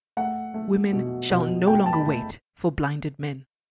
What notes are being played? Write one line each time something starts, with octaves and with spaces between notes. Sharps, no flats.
A3 F#5
A3
B2
B2
A3 G5
A5
B5
A3